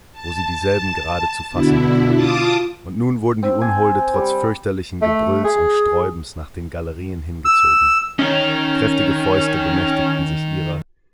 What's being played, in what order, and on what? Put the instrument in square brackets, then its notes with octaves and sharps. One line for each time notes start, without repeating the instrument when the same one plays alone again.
[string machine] A5
B2 D3 E4
F4 A5 D6 D#6
[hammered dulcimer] C4
G#5
G3
[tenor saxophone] A3
G#4
[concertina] E6
[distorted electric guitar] D#3 D#5 [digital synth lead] C#4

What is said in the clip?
wo sie dieselben gerade zu fassen bekamen. Und nun wurden die Unholde trotz fürchterlichen Gebrülls und Sträubens nach den Galerien hingezogen. Kräftige Fäuste bemächtigten sich ihrer,